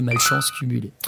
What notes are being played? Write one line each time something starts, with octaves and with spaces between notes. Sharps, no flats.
D#6 E6 F#6 D7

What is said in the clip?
malchance cumulé.